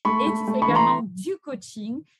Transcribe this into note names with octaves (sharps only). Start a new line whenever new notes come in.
A3 B5 C#6
A3
A3
B5 C#6
E3
A#5 C6